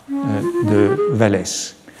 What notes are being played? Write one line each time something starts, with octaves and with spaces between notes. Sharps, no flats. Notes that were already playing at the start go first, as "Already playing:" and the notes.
C#4
F4
F4
D#4
F4
G4
G#4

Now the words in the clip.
euh, de Vallès.